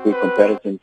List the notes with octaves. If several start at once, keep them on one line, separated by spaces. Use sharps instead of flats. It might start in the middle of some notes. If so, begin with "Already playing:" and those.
Already playing: C4 F#4
B4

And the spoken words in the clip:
good comparison